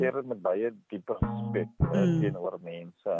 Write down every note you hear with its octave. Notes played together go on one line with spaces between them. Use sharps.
A#2 G#3 A#3
D2 C3 E3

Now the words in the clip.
sê dit met baie diep respek uh, mm. teenoor mense.